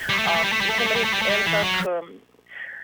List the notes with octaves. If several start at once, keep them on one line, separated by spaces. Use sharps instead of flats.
G3
A3
G3
A3
G3
A3
G3
A3
G3
A3
G3
A3
G3
A3
G3
E3
F#3